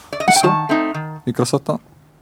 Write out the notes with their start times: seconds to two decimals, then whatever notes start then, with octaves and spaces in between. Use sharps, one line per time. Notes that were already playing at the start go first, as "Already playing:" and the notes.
0.13 D5
0.20 D#5
0.28 F#5
0.36 G5
0.43 D#3 A5
0.69 A3 C4 D#4
0.94 D#3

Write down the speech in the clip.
І все. І красота.